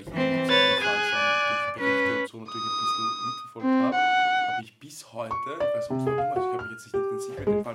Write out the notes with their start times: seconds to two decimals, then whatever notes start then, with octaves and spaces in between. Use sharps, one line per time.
0.12 E3 C4
0.49 B4 C#5 A6
0.80 G#4 G#5 F#6
1.16 D5
1.80 C#4 B4
2.52 D#6
3.62 C4
3.96 F#5
5.31 C#6
5.60 D5
5.90 C3
6.07 G#4
6.18 F5
6.36 F#4
6.59 F6
6.94 G4
7.47 G#3